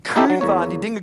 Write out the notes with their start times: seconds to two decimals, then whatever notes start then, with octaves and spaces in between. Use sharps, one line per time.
0.16 D#4 E4 G4 A4
0.30 F#3
0.41 E2 A#3 C#5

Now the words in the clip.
kühn waren, die Dinge